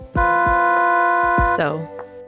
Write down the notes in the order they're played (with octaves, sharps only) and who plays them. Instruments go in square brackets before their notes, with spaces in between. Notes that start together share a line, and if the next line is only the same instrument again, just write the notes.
[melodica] F4 B4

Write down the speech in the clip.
So,